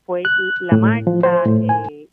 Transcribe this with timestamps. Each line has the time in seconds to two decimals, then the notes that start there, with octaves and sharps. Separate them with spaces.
0.25 F#6
0.72 A2
1.07 F3
1.23 C5
1.45 A2
1.69 G#5